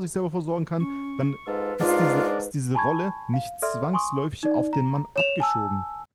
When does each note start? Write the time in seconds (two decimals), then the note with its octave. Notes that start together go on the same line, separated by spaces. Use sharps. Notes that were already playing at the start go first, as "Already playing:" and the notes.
0.80 C#4 C#6
1.47 G#2 F4 A4 B4
1.80 G#2 D4 F4 A#4 D5
2.75 G#5 A5 B5 C#6 G#6
3.34 F5
3.62 A4 D5 E5 C6 F6
3.93 G#5 C6 C#6 D#6
4.43 D#4 D5
4.73 A#5
5.16 C#5 E7 F7
5.40 G#5 A5 E6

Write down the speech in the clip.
sich selber versorgen kann, dann ist diese, ist diese Rolle nicht zwangsläufig auf den Mann abgeschoben.